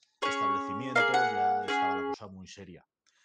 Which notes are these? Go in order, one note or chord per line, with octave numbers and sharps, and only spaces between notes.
C#4 G#4 C#5
A#3 D#4 G#4 F5
F#5
C#4 G#4